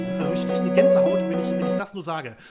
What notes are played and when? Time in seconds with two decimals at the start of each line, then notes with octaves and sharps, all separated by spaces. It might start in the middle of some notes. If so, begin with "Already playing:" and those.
Already playing: F#3 E4
0.21 B3
0.49 B3
0.77 C#5
1.06 E4
1.33 B3
1.62 B3